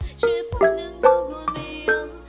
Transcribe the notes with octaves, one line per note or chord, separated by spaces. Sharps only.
A#4
G4 E5 G#6
B4 C5 A5 D6
D6
A4 G6